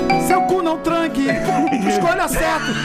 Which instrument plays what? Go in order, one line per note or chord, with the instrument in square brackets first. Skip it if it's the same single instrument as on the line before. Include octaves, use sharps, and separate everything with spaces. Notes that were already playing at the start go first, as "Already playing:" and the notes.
Already playing: [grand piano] F#3 C#4 F#4
[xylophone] G5
F#5
E5
F#5
G5
F#5
E5